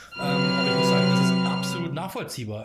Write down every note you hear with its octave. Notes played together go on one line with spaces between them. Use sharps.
C3 F#3 B4 F6